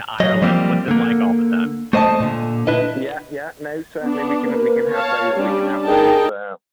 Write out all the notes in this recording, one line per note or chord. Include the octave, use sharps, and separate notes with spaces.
F#3 D#5
F3 G3 A#3 C4 G4
D3 A#3
A3 C5 D#5 G#5 A5
A#2 D3
D4 E4 B4 D#5
B3 D4
A#3 B4
C#5 F5 A5
G3 C#4 D4
D#4 G#4 A#4 G5 A5